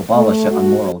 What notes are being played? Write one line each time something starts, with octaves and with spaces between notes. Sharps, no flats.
A3
F#4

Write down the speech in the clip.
abolish it on moral